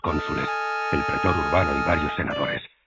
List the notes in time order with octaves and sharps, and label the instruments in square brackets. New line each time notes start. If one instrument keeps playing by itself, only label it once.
[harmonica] A4 D#5 F6
[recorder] G#5
D5